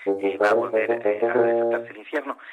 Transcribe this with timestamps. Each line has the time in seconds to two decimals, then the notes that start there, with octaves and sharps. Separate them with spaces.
0.07 G2
0.23 G2
0.40 G#2
0.50 A2
0.55 A#2
0.73 A2
0.88 A#2
1.05 G#2
1.22 A#2
1.34 B2
1.38 A#2